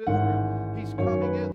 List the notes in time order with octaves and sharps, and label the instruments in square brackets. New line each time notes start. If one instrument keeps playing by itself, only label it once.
[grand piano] A1 G#2 D#3 F#5
F#2 D#3 F#3 C#5
B4